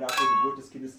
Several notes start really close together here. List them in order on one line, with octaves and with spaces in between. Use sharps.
E6 C#5 C#6